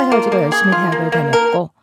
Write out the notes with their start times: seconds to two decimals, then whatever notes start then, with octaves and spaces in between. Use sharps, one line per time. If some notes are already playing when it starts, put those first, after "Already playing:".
Already playing: F4
0.12 A#3
0.32 A#3
0.52 G#4
0.72 F4
0.92 A#3
1.12 A#3
1.33 A#4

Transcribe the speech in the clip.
헤어지고 열심히 대학을 다녔고